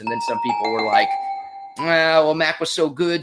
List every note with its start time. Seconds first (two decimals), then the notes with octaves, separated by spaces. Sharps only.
0.07 A#5
0.28 A#5
0.49 G#5
0.65 F#5
0.79 F#5
0.93 G5
1.79 B5